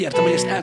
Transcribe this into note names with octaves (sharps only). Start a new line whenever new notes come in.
B2 F#3 A4 B4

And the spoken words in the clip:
értem, hogy ezt el